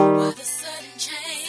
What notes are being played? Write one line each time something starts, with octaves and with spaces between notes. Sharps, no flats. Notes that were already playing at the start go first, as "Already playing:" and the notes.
Already playing: D#3 G3 G4